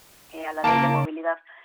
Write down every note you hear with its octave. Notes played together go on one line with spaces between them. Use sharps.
C#3 A#3 A5 D7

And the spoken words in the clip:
eh, a la ley de movilidad.